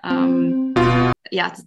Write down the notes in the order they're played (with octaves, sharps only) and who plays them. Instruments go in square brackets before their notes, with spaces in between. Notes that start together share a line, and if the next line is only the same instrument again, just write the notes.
[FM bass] C4
[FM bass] D1 [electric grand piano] B2 F4